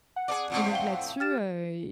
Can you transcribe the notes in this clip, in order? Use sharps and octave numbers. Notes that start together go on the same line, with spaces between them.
F#5
G#4 A#4 D5 D6
F2 A2 C4
F5 G5 G7
G4 F6 A6 E7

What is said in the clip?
et donc là-dessus,